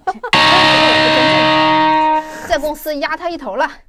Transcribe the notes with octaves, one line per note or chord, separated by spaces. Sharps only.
D#4 C#5